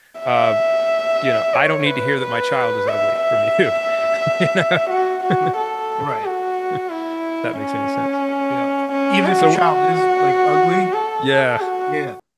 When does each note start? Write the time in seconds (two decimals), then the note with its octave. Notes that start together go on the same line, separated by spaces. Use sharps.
0.20 E5
1.55 C#5
1.88 B4
2.22 B4
2.88 E5
3.22 E5
4.90 F#4
5.23 F#4
5.57 A4
6.25 F#4
6.91 E4
7.58 C#4
8.92 C#4
9.26 F#4
9.59 F#4
10.93 A4
11.60 F#4